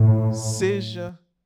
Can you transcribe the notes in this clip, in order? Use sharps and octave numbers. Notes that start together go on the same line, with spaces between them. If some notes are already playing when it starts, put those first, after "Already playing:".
Already playing: A2